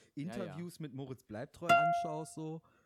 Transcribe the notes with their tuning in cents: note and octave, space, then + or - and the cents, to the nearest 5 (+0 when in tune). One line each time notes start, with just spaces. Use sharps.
F5 -15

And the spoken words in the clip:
Interviews mit Moritz Bleibtreu anschaust, so,